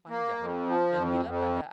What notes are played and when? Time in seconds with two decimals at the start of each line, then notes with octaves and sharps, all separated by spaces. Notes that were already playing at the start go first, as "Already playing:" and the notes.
0.09 A#3
0.38 F2
0.66 F3
0.95 F2
1.25 F2